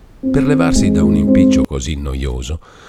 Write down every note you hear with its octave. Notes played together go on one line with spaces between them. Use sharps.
C4
C4
G#3
G#2
C4